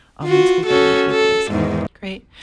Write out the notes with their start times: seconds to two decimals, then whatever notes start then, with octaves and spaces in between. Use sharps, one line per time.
0.24 F4 F#4
0.66 C#4 F#4 A4
1.11 A4
1.51 E2 G#2 D#3